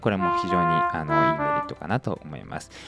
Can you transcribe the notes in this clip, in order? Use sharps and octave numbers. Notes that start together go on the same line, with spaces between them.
F4
F4
E4
D4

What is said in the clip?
これも非常にあのいいメリットかなと思います、